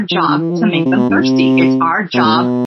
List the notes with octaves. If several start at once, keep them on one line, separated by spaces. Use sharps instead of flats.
F3
E3
D3
E3
F3
E3
F3
E3
C3
B2
G2
C3
B2
A2
B2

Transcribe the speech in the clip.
job to make them thirsty. It's our job